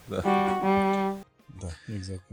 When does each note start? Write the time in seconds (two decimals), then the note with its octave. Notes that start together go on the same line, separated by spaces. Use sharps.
0.24 G3 F#4
0.62 G3